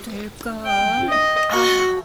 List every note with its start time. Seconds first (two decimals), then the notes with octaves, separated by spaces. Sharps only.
0.66 G5
1.09 D#5
1.52 F#4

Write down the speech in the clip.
될까? 아,